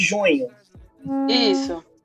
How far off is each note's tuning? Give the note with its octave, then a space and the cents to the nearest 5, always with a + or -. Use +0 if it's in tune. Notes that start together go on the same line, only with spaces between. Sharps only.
C#4 -35